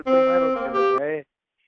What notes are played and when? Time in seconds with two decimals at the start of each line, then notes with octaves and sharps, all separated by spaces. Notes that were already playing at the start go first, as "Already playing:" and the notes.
0.07 C4
0.55 A#3
0.73 G4